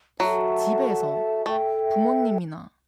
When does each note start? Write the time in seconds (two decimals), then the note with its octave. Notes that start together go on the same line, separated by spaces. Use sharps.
0.19 F#3 F#4 A4 E5 A5
1.45 A3 A4 E5 G5